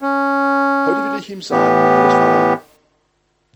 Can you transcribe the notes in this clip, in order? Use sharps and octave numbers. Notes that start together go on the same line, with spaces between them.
C#4
A2 E3 B3 G4